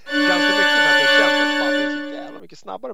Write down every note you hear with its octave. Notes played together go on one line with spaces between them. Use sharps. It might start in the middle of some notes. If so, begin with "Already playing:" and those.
D4 C#5 F#6 A6